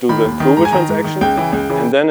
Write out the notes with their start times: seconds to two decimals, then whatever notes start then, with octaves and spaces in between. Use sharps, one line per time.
0.09 D#3 B5
0.24 D#2
0.40 D#3
0.57 G#2 A#5
0.65 G#5
0.72 D#3 A#5
0.89 G#2
1.04 D#3
1.21 C#2 G5
1.36 C#3 E3
1.53 C#2
1.70 C#3 E3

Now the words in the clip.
do the approval transaction, and then